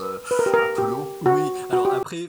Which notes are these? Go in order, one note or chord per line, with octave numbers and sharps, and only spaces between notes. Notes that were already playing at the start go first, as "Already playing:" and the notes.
Already playing: B4
B4
A#4
G4
A#4
G4
F#4
F#4
G4